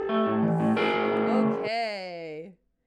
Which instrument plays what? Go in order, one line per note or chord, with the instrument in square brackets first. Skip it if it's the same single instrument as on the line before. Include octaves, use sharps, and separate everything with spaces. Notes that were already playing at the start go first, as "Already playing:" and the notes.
Already playing: [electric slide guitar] G4 A4
A3
A2
E3
A2
A2 G#4 A#4
A2
A2
A3
C#3